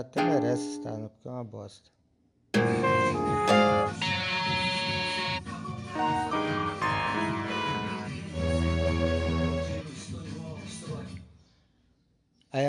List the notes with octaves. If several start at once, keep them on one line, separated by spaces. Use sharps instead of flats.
D4 G#4 F5 G5
D2 G2 A#2
C5
G#4
G#2 D5 F5
C#5 A#5
A#3 D#4 F#5 A#5
G2 D#4 G#4 G5 D6
G#1 D#4 G#5 C6 A6
G#2 E4
A3 B4
G#2
E2 C#5